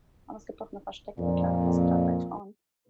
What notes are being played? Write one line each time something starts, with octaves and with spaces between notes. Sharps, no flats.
F2 A#2